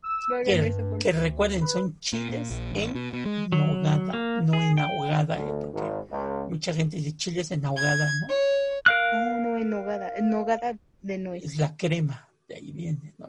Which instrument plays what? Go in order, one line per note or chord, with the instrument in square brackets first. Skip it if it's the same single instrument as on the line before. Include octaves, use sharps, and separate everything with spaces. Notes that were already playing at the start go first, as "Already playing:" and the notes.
[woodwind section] E6
G2
D2
B4
[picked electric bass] A#2
A#2
A#1
A1
B2
B2
G#3
[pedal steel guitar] F#3
A#3
G#4
G5
[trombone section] D2
G#1
C#2
[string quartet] G#6
C#5
[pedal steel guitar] A#4 F5 F#6